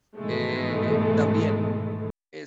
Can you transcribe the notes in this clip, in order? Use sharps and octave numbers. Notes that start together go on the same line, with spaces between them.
G#2 B2 D#3 E3 G#3 A3